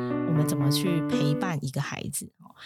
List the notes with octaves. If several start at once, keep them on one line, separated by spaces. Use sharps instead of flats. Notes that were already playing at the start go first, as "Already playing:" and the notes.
Already playing: B2
D4
D3
D3
D4
B3